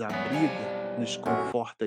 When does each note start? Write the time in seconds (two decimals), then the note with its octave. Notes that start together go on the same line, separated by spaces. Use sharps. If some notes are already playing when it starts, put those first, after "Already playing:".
0.09 E2 F#3 B3 C#4 A#4 C#5
0.33 B1 F2 G3 C#5 D5 G#5
1.26 A1 F#2 C3 A3 C#4 F#4 A#4